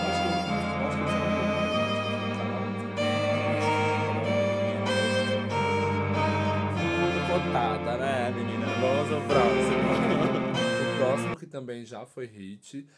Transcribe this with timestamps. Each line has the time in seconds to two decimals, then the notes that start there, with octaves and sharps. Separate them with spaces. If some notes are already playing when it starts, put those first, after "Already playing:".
Already playing: F2 D#3 G3 F5
0.44 F2 D3 G#3
1.07 D#5
1.70 G#2 G3 A#3
2.97 G#2 D#3 A#3 D5
3.60 A#4
4.23 G#2 G3 A#3 D5
4.85 C5
5.49 G2 D3 G#3 A#4
6.13 D#4
6.75 F2 D3 F3 F4
8.02 G#2 G3 A#3
8.65 F4
9.28 D2 C3 F3 G#3 G4
10.53 A#2 F3 A#3 C5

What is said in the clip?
Eu acho que o único música. Eu acho que eles só perderam um prêmio. Eu acho que eles foram de cada 11, ganharam 10. Isso, foi de cada 11 e ganharam 10 prêmios. Tudo, tudo, tudo mesmo. assim. Tudo cotada, né, menina? Vamos ao próximo. O próximo, que também já foi hit.